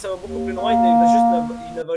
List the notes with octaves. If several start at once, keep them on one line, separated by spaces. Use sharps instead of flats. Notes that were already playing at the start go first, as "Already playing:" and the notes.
D#2
A#3